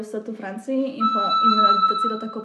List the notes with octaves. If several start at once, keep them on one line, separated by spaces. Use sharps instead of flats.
E6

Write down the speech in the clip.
ostati v Franciji in pa jim narediti celo tako